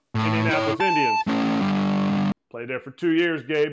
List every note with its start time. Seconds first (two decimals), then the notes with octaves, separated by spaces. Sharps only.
0.15 A2
0.49 E4 C#5
0.80 A5
1.27 A3 C#4
1.61 D3 G3